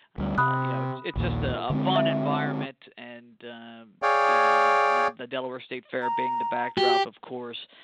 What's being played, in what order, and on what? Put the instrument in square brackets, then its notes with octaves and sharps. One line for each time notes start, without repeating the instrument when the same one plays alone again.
[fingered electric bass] D2 G3
[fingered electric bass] C3 [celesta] B5 D#6 F#6
[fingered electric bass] A#1 D#2 A#2
D3 G#3 C4
[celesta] E5
[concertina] G#4 C#5 D5 F5 G5
[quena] A#5
[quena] F#4 [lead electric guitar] G4